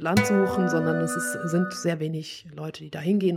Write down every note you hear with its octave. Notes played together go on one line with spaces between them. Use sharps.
B3 D5 D#6 F#6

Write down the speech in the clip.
Land suchen, sondern es ist, sind sehr wenig Leute, die da hingehen.